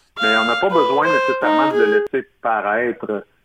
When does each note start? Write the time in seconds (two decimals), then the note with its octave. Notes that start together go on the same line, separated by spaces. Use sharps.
0.19 F5
0.71 B4
1.04 C5
1.43 D#4
1.73 G#4